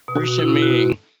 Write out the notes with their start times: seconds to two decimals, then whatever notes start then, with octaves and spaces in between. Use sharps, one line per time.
0.08 B2
0.16 F#4
0.24 B2
0.39 B2 E4
0.55 B2
0.62 F#4
0.70 B2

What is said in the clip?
recent meeting.